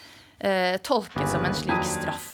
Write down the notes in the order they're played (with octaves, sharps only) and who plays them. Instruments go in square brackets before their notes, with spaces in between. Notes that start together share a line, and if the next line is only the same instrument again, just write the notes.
[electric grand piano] G1 G4 G#5 [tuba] D#2 [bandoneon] C#3 B4
[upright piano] F2 F#3 D#6 [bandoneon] C4 D4 [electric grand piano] A5 B6 D#7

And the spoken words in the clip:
tolket som en slik straff.